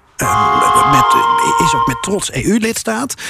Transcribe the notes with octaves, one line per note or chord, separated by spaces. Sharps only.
F#4 G#4 F5 C6
A#4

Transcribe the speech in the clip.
Um, met, is ook met trots EU-lidstaat.